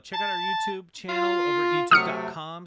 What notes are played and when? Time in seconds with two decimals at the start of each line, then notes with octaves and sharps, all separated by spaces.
0.14 A5
1.09 F4
1.91 C3 F#3 A3 D#6 F6 C#7